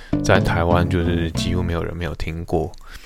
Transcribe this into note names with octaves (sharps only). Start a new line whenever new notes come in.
G1 D4
G#2 C#3 E3 F#3
G2 C#3 E3 G#3
G#1 B3
B1 A3